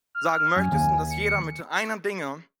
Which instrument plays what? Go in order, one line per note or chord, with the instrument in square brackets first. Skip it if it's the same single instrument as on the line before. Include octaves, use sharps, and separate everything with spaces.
[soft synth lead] F6
[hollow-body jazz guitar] F#2 [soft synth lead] G#5
[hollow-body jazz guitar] D#2
[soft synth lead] C#7